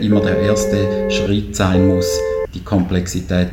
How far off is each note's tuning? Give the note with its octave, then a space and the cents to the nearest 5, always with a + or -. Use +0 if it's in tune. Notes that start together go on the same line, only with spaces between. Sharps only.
G3 +0 A4 -40 C5 +45
A4 +0 C5 +0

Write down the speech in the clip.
immer der erste Schritt sein muss, die Komplexität